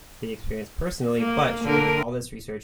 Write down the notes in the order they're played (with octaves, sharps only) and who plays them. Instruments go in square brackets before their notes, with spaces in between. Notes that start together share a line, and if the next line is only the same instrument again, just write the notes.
[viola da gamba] A#3
D3 A#4